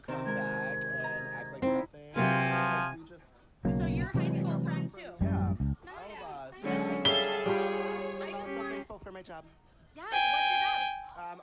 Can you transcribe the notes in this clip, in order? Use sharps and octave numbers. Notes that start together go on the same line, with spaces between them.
C3 D#3 C4
G#3 A#4 G#6
D#5 A#5
C4 D#4 E4
C3 F#3 F4 A#4 B4 G#5
F3
B1 C#3 F#3 A#3
C3 E3 F#3 G#3
A1 F#2 G3
C#2
D3 F#3 G#3 C#4
G3 G#4 A4 C#5 E5 F5 A5 G7
G3 F4 G4 C#5
C#4 G4
G5 G#5